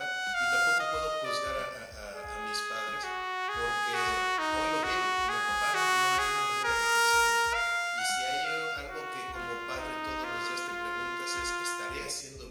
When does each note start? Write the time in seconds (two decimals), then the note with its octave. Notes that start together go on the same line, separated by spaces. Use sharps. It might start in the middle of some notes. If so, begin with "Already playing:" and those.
Already playing: F#5
0.34 F5
0.80 D#5
1.25 D5
2.14 G#4
3.03 F#4
3.49 G#4
3.94 F#4
4.38 D#4
4.83 F#4
5.29 G#4
5.75 F#4
6.18 G#4
6.65 A#4
7.54 F5
7.98 F#5
8.44 F5
8.89 F#4
9.34 F4
9.78 D#4
10.24 F4
10.69 F4